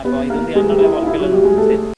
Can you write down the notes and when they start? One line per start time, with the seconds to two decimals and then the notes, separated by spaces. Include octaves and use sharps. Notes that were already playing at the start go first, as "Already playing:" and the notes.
0.05 B3 B4
0.30 A#3 A#4
0.55 G#3 G#4
0.68 G3 G4
0.81 E4
0.94 E4
1.03 F4
1.07 E4
1.19 F#3 F#4
1.32 G3 G4
1.45 G#3 G#4
1.58 A3 A4